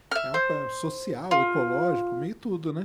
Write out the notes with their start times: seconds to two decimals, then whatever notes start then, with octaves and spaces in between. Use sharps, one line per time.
0.11 E5 F6
0.34 C5
1.31 F4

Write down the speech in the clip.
é um social, ecológico, meio tudo, né?